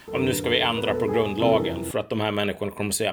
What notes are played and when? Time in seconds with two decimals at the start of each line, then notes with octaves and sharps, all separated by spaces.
0.08 A4
0.14 F#2 D3 A#4
0.25 B4
0.35 A#4
0.46 A4
0.61 A#4
0.77 E2 B2 B4
0.93 A4
1.08 G#4
1.40 F2 C3 E3 A4
1.50 A#4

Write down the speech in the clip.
ja, nu ska vi ändra på grundlagen för att de här människorna kommer att säga,